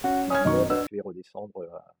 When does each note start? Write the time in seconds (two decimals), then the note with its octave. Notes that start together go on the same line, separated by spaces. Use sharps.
0.04 C#4 F#4
0.30 C#4 D#6 F6 G#6
0.45 F#2 D#3 D#4 C#6
0.70 B2 D4 E6